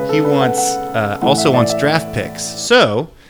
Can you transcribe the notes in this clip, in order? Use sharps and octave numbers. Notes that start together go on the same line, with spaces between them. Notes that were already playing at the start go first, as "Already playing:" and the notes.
Already playing: C#3 G#3 B4
A4
B4
F#5
F#5
A2 E3 A3 F#5
E5
D5
E5